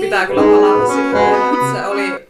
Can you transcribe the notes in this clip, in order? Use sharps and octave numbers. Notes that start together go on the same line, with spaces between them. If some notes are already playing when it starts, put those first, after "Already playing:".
B4
G#3 D#4 G#4
B3
F#4 B4
C#4
G#3 F#4 B4
B3
B3
C#4